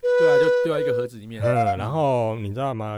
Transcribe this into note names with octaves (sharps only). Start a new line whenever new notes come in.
B4
D5
B4
D5
F5
F5